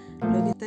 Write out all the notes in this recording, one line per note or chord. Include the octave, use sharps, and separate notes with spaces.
A#2 F3 A3